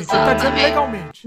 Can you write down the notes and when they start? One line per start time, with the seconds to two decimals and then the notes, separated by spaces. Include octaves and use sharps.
0.09 D#2 A4 E5 G5 B5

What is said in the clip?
Exatamente. Ele tá dizendo legalmente.